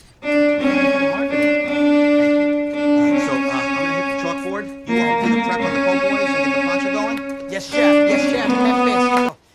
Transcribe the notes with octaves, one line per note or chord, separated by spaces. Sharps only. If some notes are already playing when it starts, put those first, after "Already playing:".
D4
C#4
D4
D4
D4
C#4
A#3
A#3
C#4
D4
C#4
B3